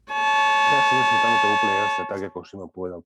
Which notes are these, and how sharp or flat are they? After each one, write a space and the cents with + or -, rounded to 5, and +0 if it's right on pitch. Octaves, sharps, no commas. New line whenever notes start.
C#5 +0 A5 -30